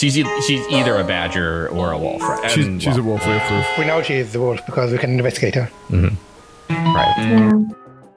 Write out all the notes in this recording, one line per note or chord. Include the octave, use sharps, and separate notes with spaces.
G#4 A#5 C6 D#6
C#4 A#4 C5 D5 D#5 G5
G3 B3
E3
A4 B4 C#5
G#4 A4 C5 E5 F#5 A5
E3
B5
G#5
A2